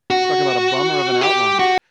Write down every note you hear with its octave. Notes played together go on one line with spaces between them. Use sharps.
F#4
G4
F#4